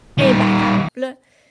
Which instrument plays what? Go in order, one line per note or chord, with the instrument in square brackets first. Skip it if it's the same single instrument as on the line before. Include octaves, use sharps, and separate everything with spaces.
[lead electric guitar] D#3 G3